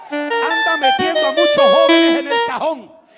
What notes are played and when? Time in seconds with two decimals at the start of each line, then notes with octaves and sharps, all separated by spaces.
0.12 D4
0.30 A#4
0.50 A5
0.83 G5
0.99 F#4
1.15 D#5
1.37 D5
1.57 C#5
1.88 E4
2.31 A#4